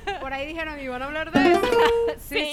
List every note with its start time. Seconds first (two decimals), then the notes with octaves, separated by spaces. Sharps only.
1.36 C#4
1.45 F4
1.54 G4
1.63 B4
1.72 A#4